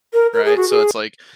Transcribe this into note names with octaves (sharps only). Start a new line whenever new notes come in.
A#4
A#4
G#4
F#4
G#4